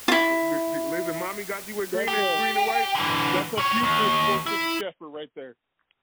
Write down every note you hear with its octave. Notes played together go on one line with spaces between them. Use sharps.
E4 F4
G4
D3 E3
D#3 C#5
D#2
E4